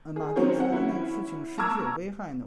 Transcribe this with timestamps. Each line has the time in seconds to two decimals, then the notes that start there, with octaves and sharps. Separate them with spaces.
0.16 G#4
0.36 D#3 F#3 C4 C#4 C5 C#5
0.60 F#5
0.72 C#4 E4
1.58 A5 A#5 C#6 D6 E6 G#6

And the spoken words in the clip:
呃，马丁说的那个事情是不是有危害呢？